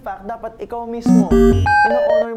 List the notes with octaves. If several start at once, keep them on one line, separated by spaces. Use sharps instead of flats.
F#3 B3
G1 A#3 G4
F#2
G#5 G6
D5
D#5